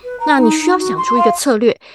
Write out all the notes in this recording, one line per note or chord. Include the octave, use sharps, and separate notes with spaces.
B4
A#5
D#4
D#4
F#4
C6
F5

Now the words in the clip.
那你需要想出一个策略，